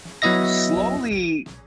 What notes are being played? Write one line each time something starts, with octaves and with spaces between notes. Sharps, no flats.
F#3 B3 E4 D#5 E5 A#6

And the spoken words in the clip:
slowly,